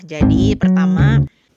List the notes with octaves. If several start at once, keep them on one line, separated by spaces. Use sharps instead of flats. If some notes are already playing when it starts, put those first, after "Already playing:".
D1 G#1 G#2 C4
F#3
D2 C#3